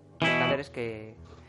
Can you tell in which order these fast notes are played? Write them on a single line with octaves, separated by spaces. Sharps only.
E3 E4 B2